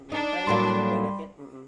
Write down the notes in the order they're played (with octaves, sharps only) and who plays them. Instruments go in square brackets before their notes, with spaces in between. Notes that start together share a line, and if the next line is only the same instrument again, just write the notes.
[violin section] D4 [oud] D#4
[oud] A2 F#3 A#3 [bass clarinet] G3 [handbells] C6